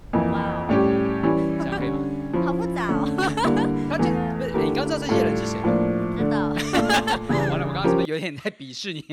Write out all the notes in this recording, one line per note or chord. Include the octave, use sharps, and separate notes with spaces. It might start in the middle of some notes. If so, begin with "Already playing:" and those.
F2 E3 A#3 E4
A2 G3 C#4 G4
E3 G3 C#4 E4
D3 G3 C#4
F3 C#4 E4
D3 A3 C#4
D3 G3 A#3 E4
E2 E3 A3
D3 A3 E4 G4 A#4
A2 G3 D4 F4 A4
A2 F3 A#3 D4
D3 A3 D4
A#2 A3 D4 F4
C#3 E3 G3 D4
F3 C#4 G4 A#4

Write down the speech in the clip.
哇哦，这样可以吗？好复杂哦。他这不是、欸、你刚刚知道这些人是谁吧？我知道。完了，我刚刚是不是有点在鄙视你？